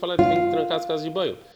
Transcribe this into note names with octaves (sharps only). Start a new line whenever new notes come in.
F4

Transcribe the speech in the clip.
falar que tem que trancar as casas de banho?